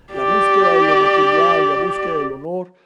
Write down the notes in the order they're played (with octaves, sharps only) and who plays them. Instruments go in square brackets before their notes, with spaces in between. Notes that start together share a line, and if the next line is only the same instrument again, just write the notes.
[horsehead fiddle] G4 D5